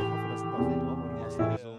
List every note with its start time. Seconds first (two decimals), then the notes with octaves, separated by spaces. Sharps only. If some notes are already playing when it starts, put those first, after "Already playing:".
Already playing: A2 E3 G4
0.57 E2 C3 E3
1.39 A2 E3 E4